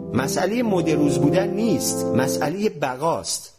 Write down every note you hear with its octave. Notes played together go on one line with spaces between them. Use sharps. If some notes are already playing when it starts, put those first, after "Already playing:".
Already playing: F2 E3 G3
E2 B2 G3 C4 F4
A2 F3 A3 C4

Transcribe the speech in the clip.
مسئله مدروز بودن نیست مسئله بقاست.